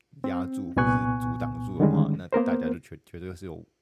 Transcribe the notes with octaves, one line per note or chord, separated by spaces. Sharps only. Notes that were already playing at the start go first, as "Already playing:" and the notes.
C4
C2 A#2 B3 G#5 C#6 F#6
D3 D#3 G3 G#3 C#4
A#3 B3 A#4 C5